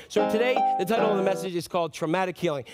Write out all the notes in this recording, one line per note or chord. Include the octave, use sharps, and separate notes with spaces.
G#3 C4 D#4
G5
E3 G3 B3